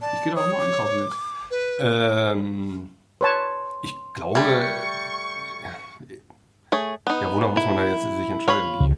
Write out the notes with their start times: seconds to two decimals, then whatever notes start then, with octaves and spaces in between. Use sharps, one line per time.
0.02 D5 A5
0.35 C#5 D#6
0.59 D6
1.51 B4
3.21 B4 C#5 A5 C6
4.35 G3 A3 C#6 G#6
6.72 A3 G#4 C#5
7.07 B3 D#4
7.57 E4
8.48 F4 C#5 F5 B5
8.81 C#2